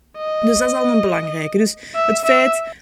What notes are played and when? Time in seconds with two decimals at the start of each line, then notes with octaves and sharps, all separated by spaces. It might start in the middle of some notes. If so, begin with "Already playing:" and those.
0.18 D#5
1.95 E5
2.24 E5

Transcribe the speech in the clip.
Dus dat is al een belangrijke. Dus het feit